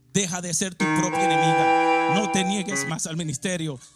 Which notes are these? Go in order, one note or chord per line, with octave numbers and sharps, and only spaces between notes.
D#3
E3 G5
C#3 B6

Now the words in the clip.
Deja de ser tu propia enemiga. No te niegues más al ministerio.